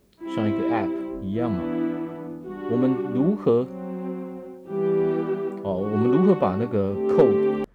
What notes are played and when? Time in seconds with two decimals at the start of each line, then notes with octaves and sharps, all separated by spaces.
0.24 G3 C4 E4
1.35 E3 B3 D4 E4
2.46 G3 D4 F#4
3.57 F#3 C4
4.69 E3 G3 B3 G4
5.79 G3 D4 F#4
6.91 D3 A3 C4 G4